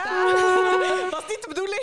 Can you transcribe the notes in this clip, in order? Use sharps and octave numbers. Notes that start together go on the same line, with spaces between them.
F#4